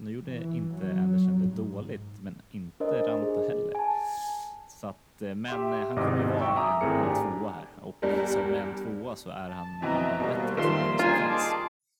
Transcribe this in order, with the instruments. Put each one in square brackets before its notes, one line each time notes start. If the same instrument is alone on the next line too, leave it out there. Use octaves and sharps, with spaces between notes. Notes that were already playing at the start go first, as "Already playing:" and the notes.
[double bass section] E3
F#3
G#2
[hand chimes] D4 A#4 C5 D#5
G#4
G#5 A5
[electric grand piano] G4 E5 C6
G#1 E2 G#2 C3 D#5 D6
F#4 E5 G5 C#6 E6
E5 G#5 A#5 D6 D#6
G#1 A2 C4 G#4 A#4 C#7
D4 G4 G#5 A#5
[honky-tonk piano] E2 G3 D4 A#4
[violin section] A5
[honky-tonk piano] B2 E3 C4 [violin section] D#5 E5 A#5
[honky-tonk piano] B2 G3 [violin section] A#3 C5
[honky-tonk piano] D#3 F3 G3 [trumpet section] E5 C6
[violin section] A#3 D#4 G#4 [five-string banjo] F4 [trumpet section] C5 G#5
[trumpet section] G#4 C6 D6 [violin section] A5